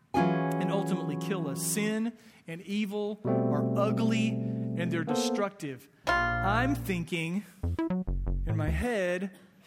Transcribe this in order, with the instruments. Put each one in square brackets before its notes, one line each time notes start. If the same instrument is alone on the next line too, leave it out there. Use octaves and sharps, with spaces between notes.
[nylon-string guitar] E3 F#3 C#4 F4 G#4 G#5
[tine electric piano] B2 G3 A3 C4
A#3 B3 A4 C5
[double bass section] A#1 [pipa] G3 F4
[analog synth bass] F2
E4
F#3
F#1
F#1
A2
D2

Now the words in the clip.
and ultimately kill us. Sin and evil are ugly and they're destructive. I'm thinking in my head,